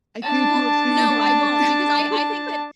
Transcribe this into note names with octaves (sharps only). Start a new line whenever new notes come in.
D4 A5